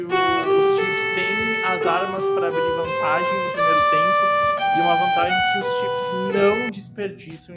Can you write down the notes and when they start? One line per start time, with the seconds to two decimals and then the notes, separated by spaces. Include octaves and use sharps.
0.10 F#4
0.45 G4
0.79 A4
1.83 F#4
2.17 G4
2.52 B4
2.86 C5
3.56 D5
4.59 G5
5.29 F#5
5.63 B4
6.32 A4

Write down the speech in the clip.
o, os Chiefs têm as armas para abrir vantagem no primeiro tempo e uma vantagem que os Chiefs não desperdiçam